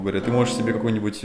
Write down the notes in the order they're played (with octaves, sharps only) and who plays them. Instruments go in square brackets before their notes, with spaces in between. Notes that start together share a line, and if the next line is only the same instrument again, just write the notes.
[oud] D2 E4 [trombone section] B3 F#4 C5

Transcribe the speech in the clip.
говоря. Ты можешь себе какое-нибудь